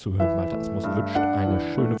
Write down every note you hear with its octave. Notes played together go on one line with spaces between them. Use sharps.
E3 E5
A3
G2
D4 F#5
E3
A3